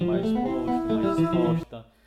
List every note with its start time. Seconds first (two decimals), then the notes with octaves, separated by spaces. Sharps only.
0.01 F3
0.13 G3
0.23 A3
0.35 B3
0.46 C4 E4
0.68 B3
0.90 A3
1.03 G3
1.18 E3
1.33 F3
1.45 E3